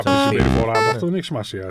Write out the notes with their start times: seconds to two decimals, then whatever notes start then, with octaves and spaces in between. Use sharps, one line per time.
0.07 C#4
0.40 C2
0.75 A4